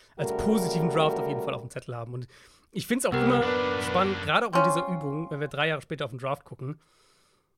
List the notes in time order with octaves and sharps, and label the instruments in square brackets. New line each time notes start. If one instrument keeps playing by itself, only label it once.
[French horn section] C#3 G3 A3 F#4 A#4
[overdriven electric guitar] C2 [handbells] B3 A#4 [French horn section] G4
[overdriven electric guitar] F#2 D4 [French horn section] B4
[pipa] C4 C#4 F4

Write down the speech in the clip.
als positiven Draft auf jeden Fall auf dem Zettel haben. Und ich finde es auch immer spannend, gerade auch in dieser Übung, wenn wir drei Jahre später auf den Draft gucken.